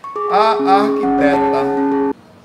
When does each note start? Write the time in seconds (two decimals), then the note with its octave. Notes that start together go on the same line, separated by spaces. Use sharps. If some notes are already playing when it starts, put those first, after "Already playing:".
0.04 C#6
0.16 G#4 D6
0.30 G#4
0.45 G#4
0.59 C#4
0.74 G#4 C#6
0.89 G#4
1.03 C#4 F#5
1.18 C#4 C#5
1.32 G#4 A5
1.47 G#4
1.61 C#4
1.77 C#4
1.92 G#4